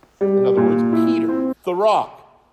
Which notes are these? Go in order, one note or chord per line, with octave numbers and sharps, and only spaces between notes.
G3
A#2
E4
C4